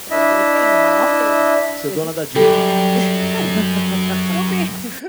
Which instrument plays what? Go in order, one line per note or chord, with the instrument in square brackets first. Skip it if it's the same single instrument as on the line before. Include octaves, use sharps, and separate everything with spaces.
[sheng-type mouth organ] D4 E4 D#5 E5
[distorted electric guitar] F#2 [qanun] G3 [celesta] A4